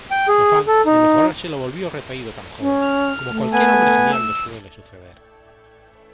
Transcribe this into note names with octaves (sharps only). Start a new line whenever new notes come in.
G5
G#4
A4
D#4
C#4
F6
A3
B3 G#5
E6